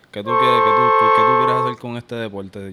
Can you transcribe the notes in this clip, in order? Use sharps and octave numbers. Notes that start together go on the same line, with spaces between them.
A4 C5 C#6